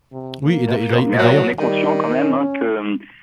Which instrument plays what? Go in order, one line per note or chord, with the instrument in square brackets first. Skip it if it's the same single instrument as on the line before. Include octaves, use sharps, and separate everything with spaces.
[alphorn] C3
A#3
[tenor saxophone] F#3
[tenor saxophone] D#3 [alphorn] G3
[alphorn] C#4